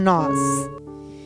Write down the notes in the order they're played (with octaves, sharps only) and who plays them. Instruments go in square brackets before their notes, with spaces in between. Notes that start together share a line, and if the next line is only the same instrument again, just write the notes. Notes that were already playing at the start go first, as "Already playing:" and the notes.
[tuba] C#3 [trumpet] C#5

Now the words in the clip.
nós.